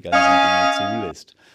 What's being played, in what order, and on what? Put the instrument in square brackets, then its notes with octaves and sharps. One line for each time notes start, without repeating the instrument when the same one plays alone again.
[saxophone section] C#4 D#5 F5